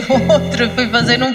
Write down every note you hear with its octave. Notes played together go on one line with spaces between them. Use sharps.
F1 F2 C#5 G#6
E2 B2 D#3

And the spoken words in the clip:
outro. Eu fui fazendo um